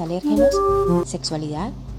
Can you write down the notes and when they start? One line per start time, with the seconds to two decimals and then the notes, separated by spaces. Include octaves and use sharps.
0.24 D4
0.37 C#5
0.52 G4
0.87 F3